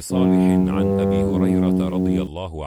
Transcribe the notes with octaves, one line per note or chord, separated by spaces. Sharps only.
F#2
G2
F#2
F#2